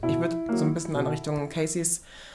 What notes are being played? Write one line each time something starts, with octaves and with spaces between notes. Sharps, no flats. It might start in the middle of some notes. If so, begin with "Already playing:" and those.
B2 E4
F#3 A#3
B2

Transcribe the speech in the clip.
ich würde so ein bisschen an Richtung Caseys